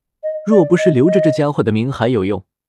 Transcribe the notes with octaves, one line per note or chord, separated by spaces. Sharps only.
D#5
D5
D#5
D#5